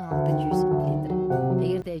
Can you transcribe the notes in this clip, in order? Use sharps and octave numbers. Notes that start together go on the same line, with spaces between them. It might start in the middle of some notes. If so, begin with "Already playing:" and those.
Already playing: F#5
D2
D#3
F#3
D2
D#3
F#3
C3 F#5
F#3